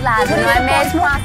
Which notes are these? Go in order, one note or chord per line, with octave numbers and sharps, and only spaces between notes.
B4
G5
D5
C#5
F#5